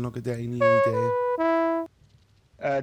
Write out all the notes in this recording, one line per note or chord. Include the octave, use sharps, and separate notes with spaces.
C#5
B4
E4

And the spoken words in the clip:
noch eine Idee? Äh,